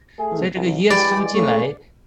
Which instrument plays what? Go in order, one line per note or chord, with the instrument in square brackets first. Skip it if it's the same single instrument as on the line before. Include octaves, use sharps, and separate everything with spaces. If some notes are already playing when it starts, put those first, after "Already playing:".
[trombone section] A3 G#4
C2
[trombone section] E3 G3 G#3 [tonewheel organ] G4 [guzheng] D5 [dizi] B5
[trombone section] G2 C#3 [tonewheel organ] A3 [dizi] C#6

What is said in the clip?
所以这个耶稣进来，